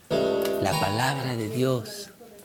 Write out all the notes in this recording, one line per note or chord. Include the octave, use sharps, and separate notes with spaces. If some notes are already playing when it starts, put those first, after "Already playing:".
C#2 G2 A3
B4 C#5 G5 G#5 A#5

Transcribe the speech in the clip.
La palabra de Dios,